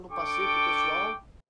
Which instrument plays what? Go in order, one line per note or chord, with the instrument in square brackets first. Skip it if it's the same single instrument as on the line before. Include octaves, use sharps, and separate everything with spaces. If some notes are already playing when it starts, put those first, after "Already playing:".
[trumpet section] D4 A4 G5 C#6 D6